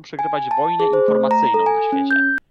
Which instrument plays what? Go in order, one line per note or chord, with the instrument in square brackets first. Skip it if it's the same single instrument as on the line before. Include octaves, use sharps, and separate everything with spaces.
[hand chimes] G#5
A5
G#4
C5
A3
A#5
A4
G#5
C#4
G6